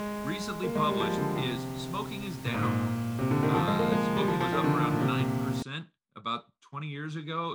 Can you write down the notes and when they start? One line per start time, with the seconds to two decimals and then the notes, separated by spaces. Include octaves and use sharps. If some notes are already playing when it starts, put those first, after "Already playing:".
Already playing: G#3
0.64 A#3
0.76 G#3
0.88 G3
1.00 F3
1.18 D3
1.36 C3
2.46 A#2
2.54 G#2
2.63 A#2
3.19 C3
3.31 D3
3.43 D#3
3.55 F3
3.68 G#3
3.79 A#3
3.92 G#3
4.17 G3
4.28 F3
4.40 F3
4.53 D#3
4.64 D3
4.93 A#2
5.01 C3
5.19 A#2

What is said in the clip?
recently published is smoking is down. Uh, smoking was up around 9% about 20 years ago.